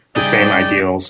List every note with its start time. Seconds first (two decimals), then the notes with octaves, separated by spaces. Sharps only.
0.15 C#3 G3 D#4 E4 G#4 D5 G5